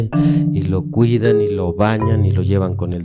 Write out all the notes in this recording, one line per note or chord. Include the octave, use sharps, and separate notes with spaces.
D3 E3 F3 D4
G#4
G2 C3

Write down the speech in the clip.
y, y lo cuidan y lo bañan y lo llevan con el